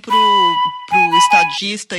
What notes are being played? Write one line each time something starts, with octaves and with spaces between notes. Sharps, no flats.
B5
G#5
B5
G#5